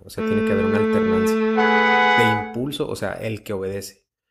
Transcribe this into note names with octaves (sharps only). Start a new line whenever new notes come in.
A3
G#4 B4 F#5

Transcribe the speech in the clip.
O sea, tiene que haber una alternancia. De impulso, o sea, el que obedece.